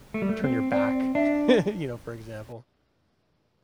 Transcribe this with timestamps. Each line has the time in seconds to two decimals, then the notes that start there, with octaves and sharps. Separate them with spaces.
0.14 A3
0.22 G3
0.29 A3
0.44 C4
0.72 C4 D5
1.15 D4 E5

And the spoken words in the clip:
turn your back, you know, for example.